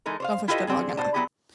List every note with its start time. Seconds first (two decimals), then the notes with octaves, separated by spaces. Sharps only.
0.06 E3 G#3 D#4 A4 A#4
0.20 C5 C#5 F5
0.48 E4 F4 G4 A4 B4 D#5
0.67 D3 C4 G#4
0.97 B2 C5 D5 A5
1.14 F#3 G#3 B3 E4 G4 G#4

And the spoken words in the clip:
de första dagarna.